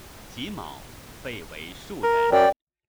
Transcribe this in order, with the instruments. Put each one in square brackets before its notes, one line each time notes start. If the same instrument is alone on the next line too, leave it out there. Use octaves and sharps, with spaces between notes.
[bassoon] A#4
[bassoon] F#2 [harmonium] D5 G5